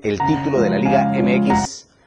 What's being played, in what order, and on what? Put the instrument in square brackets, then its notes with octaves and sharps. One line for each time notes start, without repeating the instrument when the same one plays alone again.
[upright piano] C#3 F#5 A#5
F3 G#3 C#4 F4
C#3 F5 G#5
F3 G#3 C#4 F4
F#5 A#5